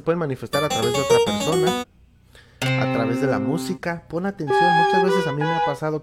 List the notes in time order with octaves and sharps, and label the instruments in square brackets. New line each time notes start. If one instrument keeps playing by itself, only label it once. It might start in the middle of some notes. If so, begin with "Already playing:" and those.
[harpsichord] D5
C4
G#4
C#4
A#4
G#3
C#4
F#4
B3
[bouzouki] C3 C4
[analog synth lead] G4 [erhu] G#5
[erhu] B4
[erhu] B4 [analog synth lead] G#5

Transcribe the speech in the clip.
pueden manifestar a través de otra persona, a través de la música. Pon atención, muchas veces a mí me ha pasado